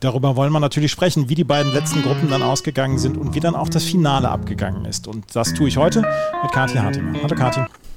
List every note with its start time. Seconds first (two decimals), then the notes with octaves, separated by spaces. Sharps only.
1.53 D5
1.74 D#3
1.91 C#4
2.08 C#3
2.30 F#4
2.91 F2 D#3
3.26 D#2
3.64 E3
4.18 A#1 F2 F3 G#3
5.46 E2
5.82 D2
6.03 D#5
6.33 F4
6.53 B4
6.66 B2
6.82 C#3
7.00 D#2
7.15 D3
7.32 D#2
7.46 E4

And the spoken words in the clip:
Darüber wollen wir natürlich sprechen, wie die beiden letzten Gruppen dann ausgegangen sind und wie dann auch das Finale abgegangen ist. Und das tue ich heute mit Kathi Hartinger. Hallo Kathi.